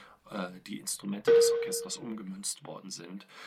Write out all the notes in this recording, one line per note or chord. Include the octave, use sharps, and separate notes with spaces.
A#4